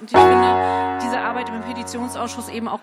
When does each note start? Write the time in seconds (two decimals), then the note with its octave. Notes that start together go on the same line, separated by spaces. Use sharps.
0.14 F#2 F#4 G#5